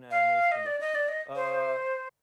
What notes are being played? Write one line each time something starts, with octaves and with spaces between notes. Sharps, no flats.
F5
D#5
D5
D#5
D5
D#5
C5